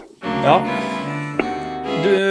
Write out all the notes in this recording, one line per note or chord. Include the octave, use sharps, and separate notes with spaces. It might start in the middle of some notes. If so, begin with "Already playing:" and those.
D2 C#3 F#3 A#3 D4
G3 B3 C#4 E4 F4
D3
D#2 C3 F#4
G#3 C#4 F4 G#4 B4 E5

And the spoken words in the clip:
ja. Du